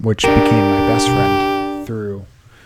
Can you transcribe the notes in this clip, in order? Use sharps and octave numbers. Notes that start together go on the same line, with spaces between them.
D4 G4 A#4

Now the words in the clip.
which became my best friend through